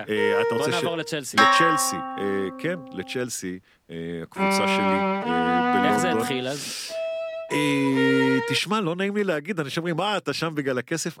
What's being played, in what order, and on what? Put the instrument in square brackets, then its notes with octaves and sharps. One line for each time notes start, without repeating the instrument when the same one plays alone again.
[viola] A#4
[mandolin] C4 C#5 A#5
[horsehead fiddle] G3
B3
[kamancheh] E5
B4
A#4